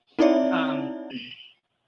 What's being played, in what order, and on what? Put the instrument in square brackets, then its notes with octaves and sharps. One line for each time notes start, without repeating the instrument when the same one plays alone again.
[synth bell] C4 D#4 E4 C#5 D5 E5